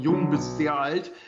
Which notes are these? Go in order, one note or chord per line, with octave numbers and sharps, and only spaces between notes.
D3 F#3
B1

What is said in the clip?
jung bis sehr alt,